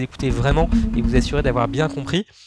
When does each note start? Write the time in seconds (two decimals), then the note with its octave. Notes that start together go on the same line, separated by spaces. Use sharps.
0.19 C4
0.30 C#4
0.41 C#4
0.51 C4
0.61 B3
0.72 A#3
0.83 A3
0.93 A#3
1.04 A#3
1.16 B3
1.25 C4
1.38 C4
1.46 C#4